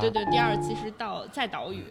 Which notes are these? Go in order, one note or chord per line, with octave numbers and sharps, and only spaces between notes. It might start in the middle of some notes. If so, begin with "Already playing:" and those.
A5
D3 F3 G#5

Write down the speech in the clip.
对对，第二期是到在岛屿。